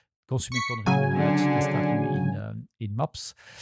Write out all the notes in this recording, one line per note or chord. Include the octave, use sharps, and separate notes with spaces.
C#6 B6 C#7
C#3 F#3 G#5
D3